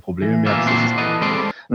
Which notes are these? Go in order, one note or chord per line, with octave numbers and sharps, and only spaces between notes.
E3
D2 A#2 E3 A#3 F4 E5
A#2 C4 D4 F#4 C6
E3 A4 B4 D#5
G3 G#3 C4 A4 D5 C6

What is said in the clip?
Probleme mehr. Das ist es nicht. Mhm.